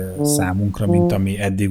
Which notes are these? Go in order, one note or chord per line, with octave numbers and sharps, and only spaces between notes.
D3
F3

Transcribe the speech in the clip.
számunkra, mint ami eddig